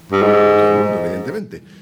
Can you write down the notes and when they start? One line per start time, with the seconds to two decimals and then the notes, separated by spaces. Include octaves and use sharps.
0.12 G2
0.22 G#2